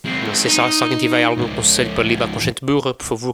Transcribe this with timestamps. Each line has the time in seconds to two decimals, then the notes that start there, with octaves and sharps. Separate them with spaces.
0.05 G#3 C4
0.48 D#4
1.37 C#2 G#2